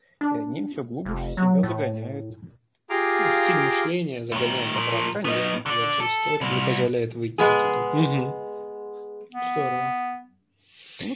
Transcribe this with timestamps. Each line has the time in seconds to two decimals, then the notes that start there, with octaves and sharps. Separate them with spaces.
0.21 D4
1.05 F1
1.37 F#3
1.63 A2
2.90 F4 G4 G#4 F5 A#5 D6
4.32 A2 D#3
4.76 F3 A#4
5.25 B3 D#4
5.66 D3 D5
6.00 A4
6.41 C2
7.38 G#3 B3 G#4
9.32 B3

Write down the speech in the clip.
И они все глубже себя загоняют ну, стиль мышления загоняет обратно Конечно. Туда, в эту историю, Конечно. не позволяет выйти оттуда. Угу. Здорово. Ну